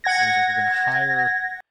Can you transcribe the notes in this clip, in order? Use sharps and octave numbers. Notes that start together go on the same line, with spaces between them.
F#5 G#6 A#6